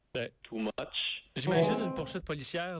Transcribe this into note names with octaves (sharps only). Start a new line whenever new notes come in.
F#3
E3
G#3
C4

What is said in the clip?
too much. J'imagine une poursuite policière.